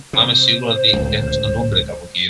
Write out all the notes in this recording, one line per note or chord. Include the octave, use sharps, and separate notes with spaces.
C3 C5
D1 C#2